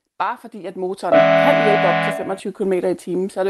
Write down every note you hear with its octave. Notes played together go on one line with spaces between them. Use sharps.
E3 G#3 C#4 D5 E5 F#5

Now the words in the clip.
bare fordi, at motoren kan hjælpe op til 25 km i timen, så er det